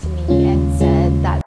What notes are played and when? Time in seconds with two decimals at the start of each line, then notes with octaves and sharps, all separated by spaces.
0.03 D#2
0.28 C#3 G#3 C#4 F4
0.54 D#2
0.80 C#3 G#3 C#4 F4
1.05 D#2